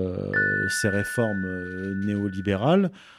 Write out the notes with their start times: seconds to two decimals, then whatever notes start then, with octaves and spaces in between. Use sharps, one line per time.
0.34 F#6 A6